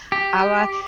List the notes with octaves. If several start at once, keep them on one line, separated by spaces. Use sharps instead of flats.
G4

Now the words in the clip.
Aber